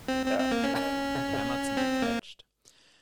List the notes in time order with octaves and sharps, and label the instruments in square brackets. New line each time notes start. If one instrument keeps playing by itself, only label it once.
[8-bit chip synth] C4
C4
C4
A#3
C#4
C#4
C4
A#3